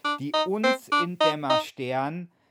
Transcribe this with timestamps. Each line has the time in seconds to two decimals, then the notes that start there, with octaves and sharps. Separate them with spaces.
0.05 D4
0.33 D#4
0.64 C4
0.92 D4
1.21 D#4
1.50 D#4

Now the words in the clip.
die uns in Dämmerstern